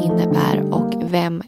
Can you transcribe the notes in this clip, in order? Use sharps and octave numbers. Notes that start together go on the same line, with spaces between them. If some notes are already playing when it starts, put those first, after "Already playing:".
Already playing: F3 D#4
A3
D3
G3
A#3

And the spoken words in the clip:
innebär och vem